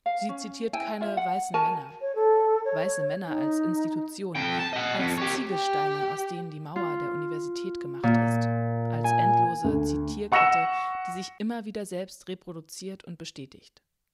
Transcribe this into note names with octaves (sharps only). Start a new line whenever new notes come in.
F5
C#4
E4 G5 G#5
F4 E5
F#5
F#4 A#4 G#5 A5
C#5
A4
C#5
D#4
F2 G5
A5
D#5 F#5
F2
G4 C#5
G4
F4
A#2
G#5
D2
F#5 C#6 E6 A#6 C#7 E7